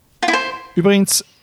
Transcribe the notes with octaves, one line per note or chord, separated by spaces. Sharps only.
F4
E4
C5